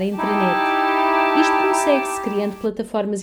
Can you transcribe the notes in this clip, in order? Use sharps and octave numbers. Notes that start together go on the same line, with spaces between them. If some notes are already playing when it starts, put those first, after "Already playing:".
D#4 E4 G4 A5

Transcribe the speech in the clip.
a intranet. Isto consegue-se criando plataformas